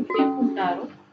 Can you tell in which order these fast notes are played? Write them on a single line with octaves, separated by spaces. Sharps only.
F#4 A4 C#4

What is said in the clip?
உய்யக்கொண்டாரும்